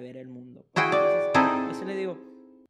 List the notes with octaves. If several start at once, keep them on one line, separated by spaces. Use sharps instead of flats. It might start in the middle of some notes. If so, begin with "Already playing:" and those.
E4 F#4 G#4 G5
D5
C4 D#4 E4 G#4 A4